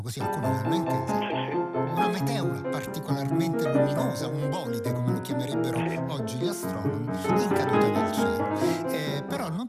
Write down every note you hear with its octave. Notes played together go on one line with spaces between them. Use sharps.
G3 A5
C3 A5
E3 A5
C3 A5
G#3 A5
C3 A5
F3 A5
C3 A4 A5
A5
A3 G#4 G#5
C#3
F3
C4
G3
C#3
E3
A#3
D#5
G3 D4 D5
C3
D#3
C4
A#3
B2
F#3
D4
E3 A#3 A#4
E2
C3
A3
F3
F#2
D3
F#2
A4
F#3 G#3 G#4
G2 G3 G4
A4
D#3 G#3 G#4
G2 A3 A4
G#3 A#3 A#4
G#2
D#4
E3 F3 E4
C4
G3
F2